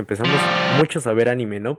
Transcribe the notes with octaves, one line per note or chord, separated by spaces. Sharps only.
F3 G3